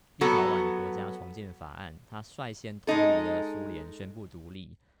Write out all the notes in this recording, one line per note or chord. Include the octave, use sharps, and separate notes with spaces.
F#3 B3 F#4 A4
G#3 D#4 A4